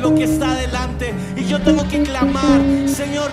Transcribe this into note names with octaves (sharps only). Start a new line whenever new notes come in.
C#3 D#4
C#2
C#2
C#3
F#3
F#3
C#2 D#4
C#2 D4
F#3 C#4
D4
C#2 C#4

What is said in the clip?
lo que está adelante. Y yo tengo que clamar, Señor,